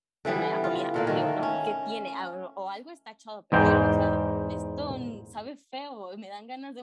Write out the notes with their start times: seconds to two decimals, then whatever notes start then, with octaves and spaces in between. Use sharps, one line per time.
0.25 D3 E3 G3 B3
0.64 F4
0.94 A#2 D3 A#3
1.07 D#3 A3
1.43 C#4
3.52 E2 G#2 G5